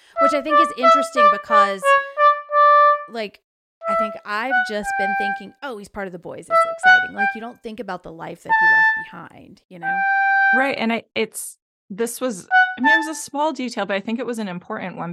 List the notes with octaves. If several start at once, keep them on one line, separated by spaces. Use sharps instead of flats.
E5
D5
E5
D5
D5
C#5
D5
D5
E5
F#5
G5
E5
F#5
G5
A5
G5
F#5
A5